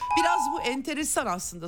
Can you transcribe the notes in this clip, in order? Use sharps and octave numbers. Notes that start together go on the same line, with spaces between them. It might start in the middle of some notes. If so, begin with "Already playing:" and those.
B5
G#5
F#6
A5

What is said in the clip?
Biraz bu enteresan aslında.